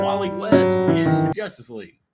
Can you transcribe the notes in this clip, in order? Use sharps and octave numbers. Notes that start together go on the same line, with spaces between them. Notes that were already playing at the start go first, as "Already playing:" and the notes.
Already playing: G3
F#3
E3
D#3